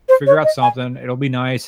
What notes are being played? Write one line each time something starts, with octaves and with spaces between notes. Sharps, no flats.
C5
C#5
D#5
G#5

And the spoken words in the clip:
Figure out something. It'll be nice.